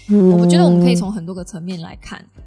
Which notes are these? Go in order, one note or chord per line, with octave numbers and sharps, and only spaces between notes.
G#3
F#3
F3